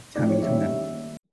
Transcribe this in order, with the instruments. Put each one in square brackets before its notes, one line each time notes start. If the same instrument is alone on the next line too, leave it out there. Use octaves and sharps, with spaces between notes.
[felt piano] F3 A3 C4 D#4 D5
C#5
D#3 G3 A#3 C#4 E5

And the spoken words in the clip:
ทางนี้ทั้งนั้น